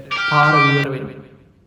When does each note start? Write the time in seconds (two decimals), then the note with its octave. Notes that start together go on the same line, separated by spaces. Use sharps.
0.11 A#4 D6
0.17 G4 F6
0.35 F6
0.43 G4
0.52 D6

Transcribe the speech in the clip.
පාර විවර වෙනුවෙන.